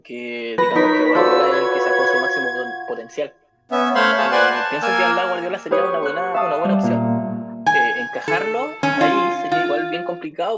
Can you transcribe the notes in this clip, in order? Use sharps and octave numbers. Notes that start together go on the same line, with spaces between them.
B4 A#6
D#4 A#4 B4 C#5 B6
F4 F#4 A4 C5 D5 E6
G#6
B3 C#4 E5
A3 C5 C#5 F5 B5 C6
G#4 C5 F5 A5
B4 C5 D5 F#5 G#5 C6
A5
A#3 A#4 G#5 E6
G4 B4 C#5 D#6
C#6 F#6
E5 F5 A5 D#6 E6
G3
A#2
G#5
A4
C#4
F4
F4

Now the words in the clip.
que digamos que Guardiola es el que sacó su máximo poten- potencial. Eh, pienso que al lado Guardiola sería una buena, una buena opción. Eh, encajarlo ahí sería igual bien complicado